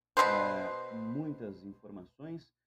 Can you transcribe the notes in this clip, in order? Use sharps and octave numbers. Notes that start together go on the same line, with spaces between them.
B2 G#3 B4 C5